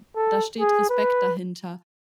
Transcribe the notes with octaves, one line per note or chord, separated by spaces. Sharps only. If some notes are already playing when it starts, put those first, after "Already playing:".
A4
G#4
B4